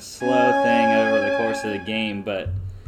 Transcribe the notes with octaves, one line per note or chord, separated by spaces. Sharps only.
C#4 G#5